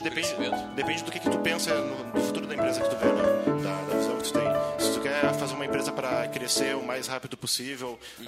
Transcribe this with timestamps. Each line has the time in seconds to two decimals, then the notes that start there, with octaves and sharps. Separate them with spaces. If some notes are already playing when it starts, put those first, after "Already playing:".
Already playing: A2 G#5
0.23 D5
0.38 G#3 B3 D4
0.52 F#5
0.82 A2 G#5
1.26 G#3 B3 D4
1.70 A2 D5
2.14 G#3 B3 D4
2.58 A2 E5
2.81 C#5
3.02 G#3 B3 D4 C#5
3.20 D5
3.24 C#5
3.47 D3
3.90 A3 C#4 E4
4.35 D3 D5
4.45 E5
4.55 D5
4.78 A3 C#4 E4
5.23 D3 E5
5.68 A3 C#4 E4
6.11 D3 E5
6.56 A3 C#4 E4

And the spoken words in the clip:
depende, depende do que, que tu pensa no, do futuro da empresa que tu vê, né? Da, da visão que tu tem. Se tu quer fazer uma empresa para crescer o mais rápido possível, Uhum.